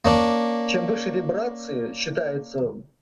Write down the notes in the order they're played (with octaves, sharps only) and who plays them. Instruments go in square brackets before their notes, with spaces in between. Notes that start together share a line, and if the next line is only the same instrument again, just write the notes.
[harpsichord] A#3 C#4 D4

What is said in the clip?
Чем выше вибрации считается